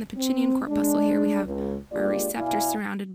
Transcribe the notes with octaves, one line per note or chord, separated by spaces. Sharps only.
C4
G#3 D4
C#2
G#3 A#3 D4 F4 G4 D5
B2 E4 D5 F5 G#5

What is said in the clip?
the Pacinian corpuscle here, we have our receptor surrounded